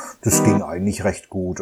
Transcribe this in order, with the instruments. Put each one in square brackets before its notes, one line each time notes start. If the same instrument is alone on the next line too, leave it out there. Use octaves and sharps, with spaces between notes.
[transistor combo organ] D#3 G3 B3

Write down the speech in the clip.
das ging eigentlich recht gut.